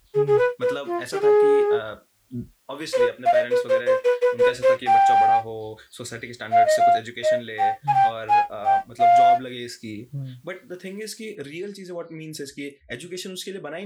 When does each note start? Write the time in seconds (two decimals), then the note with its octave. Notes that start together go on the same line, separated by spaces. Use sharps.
0.14 G#4
0.27 G#4
0.38 B4
0.61 B4
0.85 F4
1.13 G4
1.21 G#4
2.93 C5
2.98 B4
3.25 F5
3.33 D#5
3.50 B4
3.69 C5
3.86 C5
4.04 B4
4.21 B4
4.39 B4
4.62 C5
4.86 G5
6.52 F5
6.65 D#5
6.78 F5
7.23 D#5
7.58 G5
7.87 G#5
7.93 G5
8.29 G#5
8.64 G5
8.99 F5